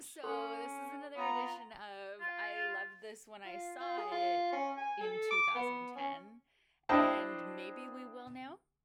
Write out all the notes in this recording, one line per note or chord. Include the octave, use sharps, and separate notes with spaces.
C#4 A4 C6
B3 F4 A#5
F4
F4
F4
G#4
F4
C#4
G#5
A4
D6
B3
C#4
D4 E4 C5 D#5 G5 A5